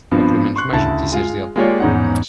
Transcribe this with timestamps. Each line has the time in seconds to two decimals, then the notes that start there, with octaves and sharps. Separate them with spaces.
0.11 G2 F3 B3 C4
0.56 C6 C#6 F#6
0.72 D2 C#3 E4 A5
1.12 G#3 F4 F5
1.56 G#3 A#3 F4 G4 C#5 D5
1.80 E2 G#2 C#4 D#4 F#5